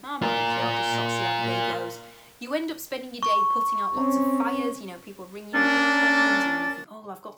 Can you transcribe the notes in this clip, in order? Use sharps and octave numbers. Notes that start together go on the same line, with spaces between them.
F4 A#4
C#6
C4 C#4
A#3 C#4 D4 A6